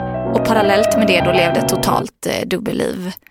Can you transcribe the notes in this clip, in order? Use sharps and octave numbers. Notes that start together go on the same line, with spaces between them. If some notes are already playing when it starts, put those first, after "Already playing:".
Already playing: B1 G5
E5
B2 A#3 C#4
D#5
G#2 G5
E5
D#5
E5
G3 C#4
C#2 G5
E5
G5
B2 A#3 C#4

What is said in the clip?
och parallellt med det då levde ett totalt eh, dubbelliv.